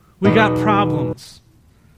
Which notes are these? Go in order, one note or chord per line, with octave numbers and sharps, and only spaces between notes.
E2 B2 F#3 B3 D#4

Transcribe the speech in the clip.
we got problems.